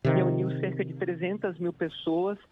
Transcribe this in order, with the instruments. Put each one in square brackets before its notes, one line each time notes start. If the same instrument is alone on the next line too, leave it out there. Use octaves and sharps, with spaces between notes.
[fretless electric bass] C3 D#3